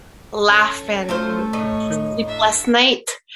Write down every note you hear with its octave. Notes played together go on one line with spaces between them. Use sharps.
C#4 A4
F#3 A3 F4 C5
A2 D#4 C#5
D4 E5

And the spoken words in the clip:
laugh and mm-hmm. sleepless night.